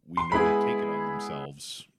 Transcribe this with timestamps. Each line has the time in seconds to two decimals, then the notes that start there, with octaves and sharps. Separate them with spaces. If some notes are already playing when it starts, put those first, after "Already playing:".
0.17 C6
0.32 G#3 B3 E4 G#4 B5